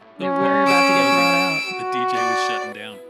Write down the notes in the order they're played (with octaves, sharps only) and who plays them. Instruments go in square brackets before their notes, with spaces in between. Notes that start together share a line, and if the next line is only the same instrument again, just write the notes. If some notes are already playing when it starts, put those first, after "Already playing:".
[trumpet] C#4
[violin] E6 D7
[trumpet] F#4
[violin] D5